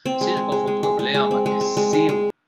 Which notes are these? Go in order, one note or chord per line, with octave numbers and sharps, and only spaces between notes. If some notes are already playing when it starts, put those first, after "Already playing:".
C4
G#3
G#3
G#3
G#3
G#3
G#3
G#3
C4
G#3
G#3
G#3
G#3
G#3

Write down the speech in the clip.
Seja qual for o problema, que é seu,